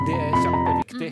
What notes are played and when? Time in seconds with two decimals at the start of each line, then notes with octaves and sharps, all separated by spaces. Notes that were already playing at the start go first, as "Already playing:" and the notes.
Already playing: F#1 C3 A#5 B5
0.13 A#5
0.33 F2 B5
0.53 A#5
0.66 A5